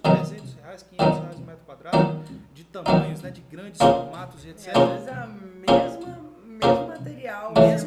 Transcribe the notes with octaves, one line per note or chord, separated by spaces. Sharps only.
D#3 F#3 B3 D#4
D#3 F#3 B3 D#4
D#3 F#3 B3 D#4
D#3 F#3 B3 D#4
A#3 C#4 F4 G#4 C5
A#3 C#4 F4 G#4 C5
A#3 C#4 F4 G#4 C5
A#3 C#4 F4 G#4 C5
C#3 E3 A3 C#4